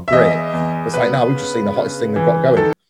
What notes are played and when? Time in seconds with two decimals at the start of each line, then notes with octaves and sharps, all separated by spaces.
0.08 E5
0.13 E2 D#5
0.53 E2
0.94 B3 B4
1.35 C#3
1.76 C#3
2.16 E3
2.57 D#3 A4